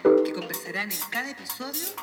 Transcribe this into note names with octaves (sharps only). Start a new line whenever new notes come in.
D#4 G4 A4 B4